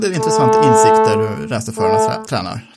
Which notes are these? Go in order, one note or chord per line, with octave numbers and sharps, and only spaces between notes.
A3
A3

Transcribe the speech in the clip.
del intressanta insikter hur racerförarna tränar.